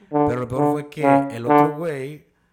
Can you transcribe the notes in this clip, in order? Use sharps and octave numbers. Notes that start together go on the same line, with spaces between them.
D3
D3
C#3
D3